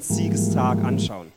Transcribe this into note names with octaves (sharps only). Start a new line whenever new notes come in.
G#2 E3 F3 G3 G#3 A#3